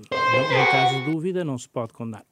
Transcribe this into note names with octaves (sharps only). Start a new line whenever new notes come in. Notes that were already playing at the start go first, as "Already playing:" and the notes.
C5
C5
F#4